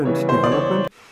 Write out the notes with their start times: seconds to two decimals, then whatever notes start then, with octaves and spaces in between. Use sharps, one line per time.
0.05 C#3 E3 G3 B3 C#5
0.29 C5
0.44 D5
0.52 C#5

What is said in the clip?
and Development